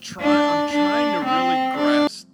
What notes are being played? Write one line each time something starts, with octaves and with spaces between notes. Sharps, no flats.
D4
D4
C4
D4